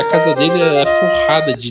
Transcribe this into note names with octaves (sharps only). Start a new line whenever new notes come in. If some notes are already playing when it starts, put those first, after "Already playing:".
Already playing: A#4
D#5
G4 C5
C5
A#4
F5
F4 D#5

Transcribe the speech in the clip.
a casa dele é forrada de